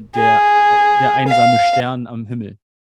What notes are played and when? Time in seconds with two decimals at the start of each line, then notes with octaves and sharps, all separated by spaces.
0.16 G#4
1.28 F5